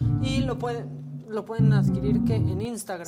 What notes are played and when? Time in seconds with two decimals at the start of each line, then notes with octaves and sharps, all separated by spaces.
0.01 G#1 A#2 D3
0.35 D3 B3 C4
1.59 C#3 G3 C4
1.86 B1 F#3 C4
2.07 D#3 A#3 B3
2.28 F#2 A#2 D#3